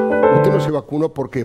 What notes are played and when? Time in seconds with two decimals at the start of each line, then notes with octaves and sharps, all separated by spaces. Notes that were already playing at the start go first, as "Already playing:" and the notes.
Already playing: A3 G4 B4
0.10 D4 B4
0.23 A4 C5
0.35 D3